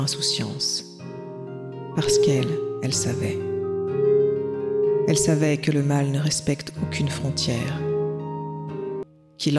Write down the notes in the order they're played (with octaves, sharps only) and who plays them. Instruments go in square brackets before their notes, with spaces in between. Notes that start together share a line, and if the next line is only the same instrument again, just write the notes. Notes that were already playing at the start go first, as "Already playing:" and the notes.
[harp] C#3 F3 A#3 C#4 C#5
C3 F3 A#3 C#4 D#5
F5
A#4
A#2 G3 C#4 G#4
G4
G2 F3 C4
G4
C#3 G#3 C#4 G#4
C5
C5
A#4
G4
G#4
D#3 G3 C#4 A#4
D#3 A#3 D#4 C5
F2 D#3 A#3 C#4 C5
C5
C#5
C#5
D#3 G#3 C#4 G#5
A#5
D#3 G3 C4 D#4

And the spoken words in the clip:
insouciance, parce qu'elle, elle savait. Elle savait que le mal ne respecte aucune frontière qu'il